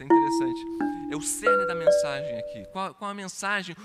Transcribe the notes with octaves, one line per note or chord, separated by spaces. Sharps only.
E4
D4
B4
D5